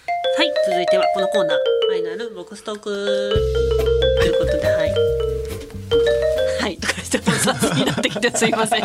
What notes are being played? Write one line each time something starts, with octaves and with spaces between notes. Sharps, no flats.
F5
C5
D5
D#5
F5
D#5
F5
D5
D5
C5
A#4
A4
C5
A4
A#4
A4
A#4
C5
A#4
C5
D5
D#5
D5
A#4
A4
A#4
D5
D#5
C5